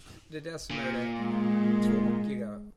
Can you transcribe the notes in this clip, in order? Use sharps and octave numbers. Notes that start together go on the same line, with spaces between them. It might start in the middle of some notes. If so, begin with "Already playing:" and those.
A#2
G#3